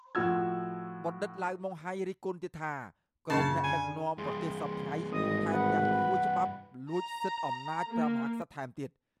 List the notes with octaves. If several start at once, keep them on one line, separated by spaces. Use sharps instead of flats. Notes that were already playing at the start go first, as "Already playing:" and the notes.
A2 F3 F#4 E6 G#6
F#2 A#2 C#3 A5
D3 G#5
G2 E3 G#4 C6
G#1 D#5 D#6
B4 F#5
A#5
A#3